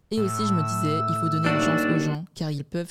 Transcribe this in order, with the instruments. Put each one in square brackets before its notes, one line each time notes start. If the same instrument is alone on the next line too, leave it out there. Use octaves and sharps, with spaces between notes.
[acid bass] A2 [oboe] E6
[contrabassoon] D#2 [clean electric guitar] G3 D4 F#4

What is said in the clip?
Et aussi, je me disais, il faut donner une chance aux gens, car ils peuvent